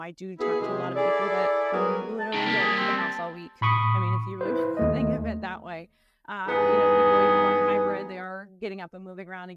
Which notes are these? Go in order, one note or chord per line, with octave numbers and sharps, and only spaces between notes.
A#3 B3 E4 F#4 G#4
C3 E3 G#3 G4 G#4
E4 G#4 A4 D5
F#3 G3 B3 G#4 A#4 B4
A5
C3 D#3
G3 A#3
G#4
C4
A5
A2 B5 C#6 D#6
E4 B4 C5
D#2 A3 D#5
G2 E3 B3 D#4 G#4